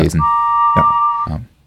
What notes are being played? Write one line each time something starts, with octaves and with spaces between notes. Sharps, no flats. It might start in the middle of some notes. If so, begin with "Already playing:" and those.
A#5 D6